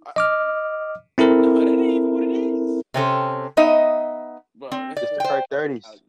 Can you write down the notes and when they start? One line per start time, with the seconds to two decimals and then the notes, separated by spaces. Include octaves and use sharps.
0.16 D#5 D6 F6
1.18 C4 E4 A4 A#4
2.94 C3 C4 C#4 A4
3.57 B3 D#4 D#5 E5
4.72 C4
4.97 D5
5.20 C5 G5